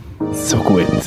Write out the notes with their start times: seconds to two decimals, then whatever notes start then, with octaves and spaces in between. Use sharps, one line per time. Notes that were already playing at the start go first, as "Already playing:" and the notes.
0.20 G#2 D#3 A#3 D#4 D5
0.49 G#2 D#3 A#3 D#4 D#5
0.79 D#3 A#3 D#4